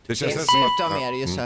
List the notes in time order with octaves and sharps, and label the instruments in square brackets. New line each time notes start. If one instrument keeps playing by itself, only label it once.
[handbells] B5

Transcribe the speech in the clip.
Det känns som att- Dessutom ja, är det ju så mm.